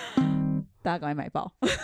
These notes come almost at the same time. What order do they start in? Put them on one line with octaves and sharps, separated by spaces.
C4 D#3 G3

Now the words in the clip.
大家赶快买爆。